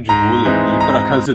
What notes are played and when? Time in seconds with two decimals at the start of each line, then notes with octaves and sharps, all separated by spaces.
0.09 G#2 A#5
0.45 E3 G#3 C4 D#4
0.80 G#2 A#5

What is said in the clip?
de vôlei e ir pra casa